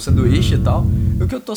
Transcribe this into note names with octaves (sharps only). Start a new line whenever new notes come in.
F1 B1 F#2 A2